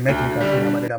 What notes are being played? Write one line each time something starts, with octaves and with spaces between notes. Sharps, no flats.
D2
D3 G3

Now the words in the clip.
métricas de una manera